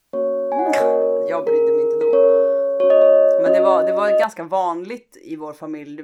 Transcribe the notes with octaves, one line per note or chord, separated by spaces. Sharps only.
A#3 C#4 F#4 C#5
G#5
F#5
D#5
C#5
A#3 C#4 F#4 A#4
C#5
C#4 G#4 A#4
A#4
C#4 G#4 C#5
C#4 F#4 C#5
D#5
C#5
C#4 F#4 D#5
D#5